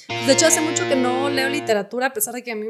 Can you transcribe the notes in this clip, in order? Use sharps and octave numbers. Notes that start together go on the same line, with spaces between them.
F4 A#4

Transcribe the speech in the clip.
Pues de hecho hace mucho que no leo literatura, a pesar de que a mí